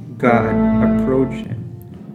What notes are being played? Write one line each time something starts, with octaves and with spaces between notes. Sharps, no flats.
A1 A3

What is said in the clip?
God, approach Him,